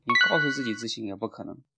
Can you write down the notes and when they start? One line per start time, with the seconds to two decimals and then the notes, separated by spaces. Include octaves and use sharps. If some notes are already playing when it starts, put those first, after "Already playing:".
0.10 C#6
0.15 B6
0.21 F#6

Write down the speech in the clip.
你告诉自己自信也不可能，